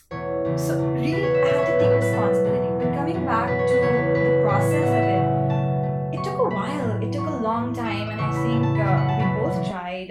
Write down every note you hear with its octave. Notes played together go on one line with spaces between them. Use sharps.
E2 B2 A3 C#5
E2 C#3 E3
E2 B2 A3
B2 B3 B4
C#5
E5
B2 B3 E5
B4 C#5
A2 F#3 A3 A4
B4
B4
B2 B3 A4
E2 B2 B3
F#2 E3 B3
F#2 F#3 B3
B2 B3 B4
C#5
B4
E2 C#3 A3 C#5
B4
F#2 F#3 A3 B4
A2 E3 B3 B4
C#5
E5
A2 F#3 B3 F#5
E5
F#5
F#2 C#3 F#3 A3
B2 A3 A5
B2 A3
B2 F#3 B3 C#6
B2 A3 B5
A2 F#3 B3
E2 B2 A3 C#6
A2 A3
A2 A3 E6
F#6
E6
E2 C#3 A3 C#6
B5
A2 A3 A5
A5
B5
F#2 C#3 F#3 A3 B5
F#5
A5
B2 F#3 A3 B5
E3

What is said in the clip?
so really i had to take responsibility. But coming back to the process of it it took a while. It took a long time and i think uh, we both tried.